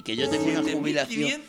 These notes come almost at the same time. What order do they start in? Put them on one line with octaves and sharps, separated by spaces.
A4 C#4 C#5 D#4